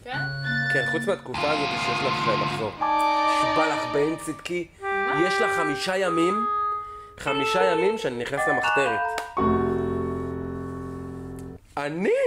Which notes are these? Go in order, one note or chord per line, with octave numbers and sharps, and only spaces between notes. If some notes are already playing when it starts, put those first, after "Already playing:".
C#3 F#6
A#3 A6
D2 F4
D#4 D5 G#5 A5 D6
G4
G#4
A4
A#4
D#5 F#5 G5 D6 A6
G#5 A#5 C#6 F#6 E7 F7
A4 F5 B5 G6
A#5
F1 A3 F#4 C#6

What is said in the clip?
כן? כן, חוץ מהתקופה הזאת שיש לך uh, מחזור. נשבע לך בעין צדקי. מה? יש לך חמישה ימים, חמישה ימים שאני נכנס למחתרת. אני?